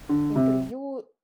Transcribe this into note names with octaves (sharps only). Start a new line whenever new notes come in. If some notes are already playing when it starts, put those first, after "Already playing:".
D3
C3